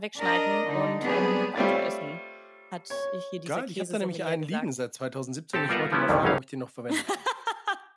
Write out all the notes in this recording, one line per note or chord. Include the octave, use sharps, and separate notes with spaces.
D4 A#4 D#5
D3 D#4
F#3 B3 C4 D4 G#4
G3 A3 C4 F4 C#5 D5
C#5
C4 G4 A4 A5
G3 B3 F4 A#4 E5 F#5
F3 G3 B3 C#4 E4
C2 F2 D3 D#3 F3 G3
G#1 E2 F#3 G3 C#4 F5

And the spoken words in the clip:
wegschneiden und ähm, weiter essen. Hat hier diese Geil, ich habe Käse da nämlich einen gesagt. liegen seit 2017 und ich wollte mal fragen, ob ich den noch verwende.